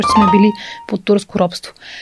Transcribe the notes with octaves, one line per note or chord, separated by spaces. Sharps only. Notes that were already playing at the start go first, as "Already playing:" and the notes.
D6
C6
A5
D#6
A#5